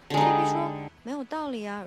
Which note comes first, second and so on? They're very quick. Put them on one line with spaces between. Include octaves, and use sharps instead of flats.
D3 G#3 D#4 G3